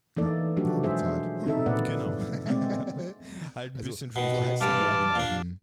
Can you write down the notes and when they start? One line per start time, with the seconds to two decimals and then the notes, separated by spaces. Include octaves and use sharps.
0.17 E3 A3 A#3 D#4 A4 D5
0.57 F3 F#3 A3 D4 F#4 G4
0.83 B2 G#3 G#4 C5 E5
1.46 C4 D#4 A4 E5
1.66 A#2 A#3 B4 D5 F#5
2.48 G#3 A3 B3 C4 D5
4.16 B2 D#3
4.61 G2 E3 A5 D6 F6
5.15 A#2 D4